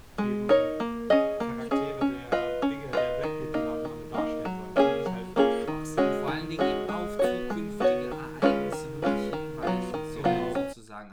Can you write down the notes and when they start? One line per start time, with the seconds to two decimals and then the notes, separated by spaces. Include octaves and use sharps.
0.18 G#3
0.49 D#4 A#4 C#5
0.80 A#3
1.10 C#4 G#4 D#5
1.40 A#3
1.71 C#4 G#4 D#5
2.01 C#4
2.32 F4 B4 D#5
2.62 C#4
2.93 F4 B4 D#5
3.24 D#3
3.54 A#3 D#4
3.85 D#3
4.14 A#3 D#4
4.45 F#3
4.76 A#3 C#4 F4 G#4
5.06 F#3
5.36 A#3 C#4 F4 G#4
5.68 D#3
5.97 G#3 C#4 F#4
6.28 D#3
6.59 G#3 C#4 F#4
6.89 G#3
7.19 B3 F#4 C#5
7.50 G#3
7.80 B3 F#4 C#5
8.11 D#3
8.42 G#3 C#4 F4 B4
8.72 D#3
9.02 G#3 C#4 F4 B4
9.33 D#3
9.63 F#3 B3 F4
9.94 D#3
10.24 F#3 B3 F4
10.55 C#4